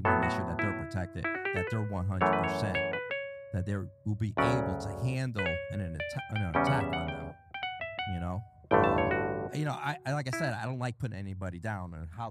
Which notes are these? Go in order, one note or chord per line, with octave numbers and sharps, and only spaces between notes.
A2 F#3 B3 A4
F#4
E4
E4
F#4
G4
A4
B4
F#2 E3 A3 C#5
B4
C#5
C#5
B4
C#5
D2 C#3 F#3 C#4 D5
B4
C#5
D5
G5
G5
E2 C#3 G3 C#4 G5
F#5
E5
F#5
G5
G5
F#5
E5
F#5
A1 G2 D3 A3 G5
A5
C#5
F#4
E4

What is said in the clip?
want to make sure that they're protected, that they're 100%, that they will be able to handle an, an, an attack on them. You know, um, you know, I, I like I said, I don't like putting anybody down on how